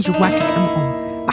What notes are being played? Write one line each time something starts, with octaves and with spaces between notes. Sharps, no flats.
D4
D#4
A#3
D#4
E4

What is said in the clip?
جوات الام ام ما